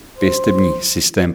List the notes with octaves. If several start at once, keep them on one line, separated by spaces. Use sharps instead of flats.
C5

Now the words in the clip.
pěstební systém